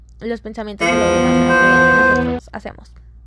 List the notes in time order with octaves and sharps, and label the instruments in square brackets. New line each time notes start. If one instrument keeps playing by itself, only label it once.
[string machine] E2 B3 [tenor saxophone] F3
[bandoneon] C5